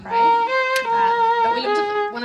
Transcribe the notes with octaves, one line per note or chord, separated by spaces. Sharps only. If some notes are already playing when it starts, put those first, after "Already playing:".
A#4
C5
A#4
G#4